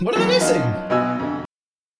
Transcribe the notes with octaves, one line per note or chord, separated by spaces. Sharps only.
E3 F#3 A3 A#3 C4 F#4
F3 F#3 D4 D#4 F4
B1 B2 D#4 F#4 G#5 E6
F2 D3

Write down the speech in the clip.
What am I missing?